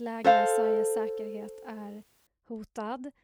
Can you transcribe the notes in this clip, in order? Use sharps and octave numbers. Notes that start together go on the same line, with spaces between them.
A4 C5 F5